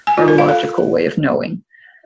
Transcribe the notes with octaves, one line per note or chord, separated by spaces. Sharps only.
G#5
F4
A#4
F5
A4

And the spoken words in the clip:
our logical way of knowing.